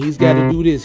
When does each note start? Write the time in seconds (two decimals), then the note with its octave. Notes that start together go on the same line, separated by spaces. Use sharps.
0.20 C3